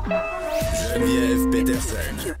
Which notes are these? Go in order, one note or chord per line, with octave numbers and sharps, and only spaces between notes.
E5
C4 A#4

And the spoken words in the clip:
Geneviève Peterson.